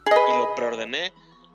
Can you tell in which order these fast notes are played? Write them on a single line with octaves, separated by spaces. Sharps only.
G#4 D#5 B4